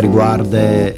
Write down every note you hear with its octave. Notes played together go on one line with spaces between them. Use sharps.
B1
E2